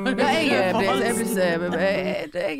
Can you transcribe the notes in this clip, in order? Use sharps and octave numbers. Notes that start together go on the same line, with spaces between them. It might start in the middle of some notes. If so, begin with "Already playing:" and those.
Already playing: G3
A#2 A4
A#2 F#4
D#4
G3
G4
F#3 A4
F#2
F#2
F#3